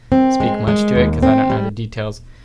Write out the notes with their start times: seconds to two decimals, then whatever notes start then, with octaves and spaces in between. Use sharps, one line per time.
0.12 C4
0.40 G#3
0.68 G#3
0.95 D#2
1.23 C4
1.50 G3